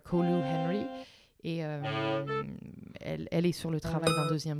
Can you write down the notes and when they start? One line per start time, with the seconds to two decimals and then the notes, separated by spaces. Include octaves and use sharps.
0.13 C4 C5 F5 G5
1.83 A2
2.27 A4
3.84 E3
4.07 B4 D#6 E6